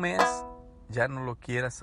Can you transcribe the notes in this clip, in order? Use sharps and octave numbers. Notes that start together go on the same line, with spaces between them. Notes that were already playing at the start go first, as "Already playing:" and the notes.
B3 E4